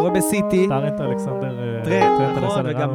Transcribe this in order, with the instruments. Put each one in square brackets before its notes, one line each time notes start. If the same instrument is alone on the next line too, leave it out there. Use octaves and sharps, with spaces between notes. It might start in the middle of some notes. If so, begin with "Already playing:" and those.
[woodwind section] D#4 [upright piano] G#4
[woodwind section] G#3
G#3
G#3
[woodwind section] G3 [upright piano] A#4
[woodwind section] G3
G3
D#3
[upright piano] A#4
[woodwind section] C4 [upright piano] G#4
[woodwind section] F3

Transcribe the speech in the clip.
קורה בסיטי. טרנט אלכסנדר... אה, טרנט, נכון, וגם.